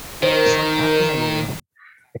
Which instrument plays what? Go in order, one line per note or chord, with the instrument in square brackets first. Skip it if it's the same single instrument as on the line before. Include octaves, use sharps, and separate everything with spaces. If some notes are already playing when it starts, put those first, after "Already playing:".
[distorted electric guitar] D#3 [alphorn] D#4 [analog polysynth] A#4 [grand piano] C5